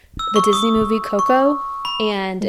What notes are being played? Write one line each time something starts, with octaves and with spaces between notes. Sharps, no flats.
E6
C#6
D#6
C#6
B5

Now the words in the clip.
the Disney movie Coco, and mm-hmm.